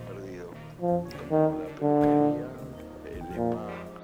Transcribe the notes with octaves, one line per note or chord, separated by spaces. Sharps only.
F3
D#3
D3
A#2